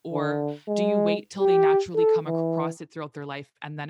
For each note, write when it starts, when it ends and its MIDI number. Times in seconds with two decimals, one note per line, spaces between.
0.12 0.52 50
0.68 1.14 56
1.39 1.80 67
1.95 2.16 69
2.26 2.68 52